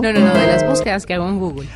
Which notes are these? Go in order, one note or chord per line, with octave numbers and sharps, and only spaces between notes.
C#3 G#3 C#4
D#3 G#4 C5 E5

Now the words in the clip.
No, no, no, de las búsquedas que hago en Google.